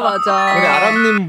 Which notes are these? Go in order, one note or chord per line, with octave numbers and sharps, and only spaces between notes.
E6
D#6
C#6
A6
B6
C#7
E7
D#7
B6
F#6